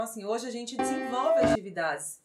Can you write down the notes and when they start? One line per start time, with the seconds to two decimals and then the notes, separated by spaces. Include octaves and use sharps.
0.79 C4 G4
1.25 E5
1.41 C#2 D3 B3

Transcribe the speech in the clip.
assim, hoje a gente desenvolve atividades,